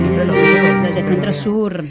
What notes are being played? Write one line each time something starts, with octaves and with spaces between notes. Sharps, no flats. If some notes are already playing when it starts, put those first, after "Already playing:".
Already playing: F2 C3 F3
G2 G3 G4 A#4